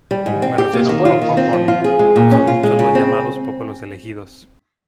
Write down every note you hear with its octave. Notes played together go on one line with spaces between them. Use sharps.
G3
G#2
C4
G4
A#3
D#3
F4
D#3
C4
F3
F4
G#4
G#3
A#2
C#4
F4
G#3
C#3
C4